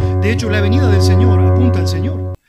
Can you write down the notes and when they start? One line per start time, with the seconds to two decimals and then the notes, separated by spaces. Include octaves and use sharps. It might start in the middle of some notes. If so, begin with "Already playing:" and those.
Already playing: F#2
0.39 F#2